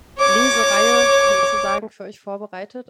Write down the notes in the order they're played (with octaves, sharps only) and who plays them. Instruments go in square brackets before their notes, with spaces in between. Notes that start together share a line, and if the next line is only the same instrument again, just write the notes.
[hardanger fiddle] C#5 D6